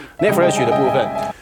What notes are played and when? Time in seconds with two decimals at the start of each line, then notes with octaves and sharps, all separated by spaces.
0.19 E5
0.28 C#3 G3 D#5 G5
0.42 D#5 G5
0.57 E5 G#5
0.72 D#5 G5
0.86 E5 G#5
1.15 E5 G#5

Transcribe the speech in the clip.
NAND Flash 的部分。